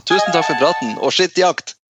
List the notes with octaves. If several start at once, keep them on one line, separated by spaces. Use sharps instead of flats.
G#5
D#5
F5
F#5
A5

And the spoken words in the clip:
Tusen takk for praten, og skitt jakt!